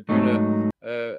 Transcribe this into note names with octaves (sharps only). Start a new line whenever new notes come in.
G#2 F#3 A3 D#4